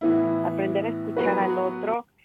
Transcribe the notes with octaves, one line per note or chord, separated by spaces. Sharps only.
A2 E3 B3 E4
F#3 B3 F#4 B4